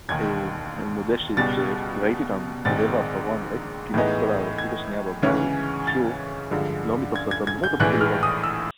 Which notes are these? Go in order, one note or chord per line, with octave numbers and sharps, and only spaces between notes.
E1 D#2 D#3 G#6
C#2 B2 G3 A6
A#1 G#2 D#3 G#3 C4 A6
A2 E3 G#3 B3 D#4
G#6
D2 C#3 E3 G#3 C#4
A6
G2 D3 F3 G#3
G#6
G#6
G#6
G6
A#1 A2 E3 G#3 F#6
F6
D#6
E6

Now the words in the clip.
אה, אני מודה שכשראיתי את הרבע האחרון, וראיתי כמעט כל המחצית השנייה בבית, שוב, לא מתוך רצון, באמת רציתי לראות